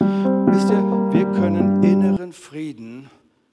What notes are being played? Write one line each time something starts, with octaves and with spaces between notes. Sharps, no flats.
G3
C4
G3
A#3
A#3
G3
G2
G3
G3